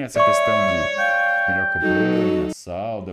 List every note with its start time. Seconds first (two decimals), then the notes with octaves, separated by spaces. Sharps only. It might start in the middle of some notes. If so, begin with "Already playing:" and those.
0.16 C#5 D5 E5 C#6
0.99 F5 G5
1.81 F#3 D#4 F#4 A4
2.13 F#4